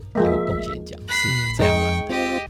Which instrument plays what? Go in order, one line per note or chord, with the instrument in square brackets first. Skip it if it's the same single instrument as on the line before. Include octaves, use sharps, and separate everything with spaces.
[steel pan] F3 G#3 A#3 [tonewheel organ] E5
[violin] B5 C7 [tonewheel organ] F#6
[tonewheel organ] F2 [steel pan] G#3 D#4 [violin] G5 C#6
[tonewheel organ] C4 F4 [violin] G4 D#5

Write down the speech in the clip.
给我贡献奖，是这样来的。嗯、